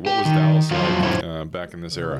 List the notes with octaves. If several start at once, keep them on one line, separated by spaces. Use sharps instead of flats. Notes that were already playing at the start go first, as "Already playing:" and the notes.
G4
D#3
F2 F#3 F4 F5
F2 D3 E4 C5 C#5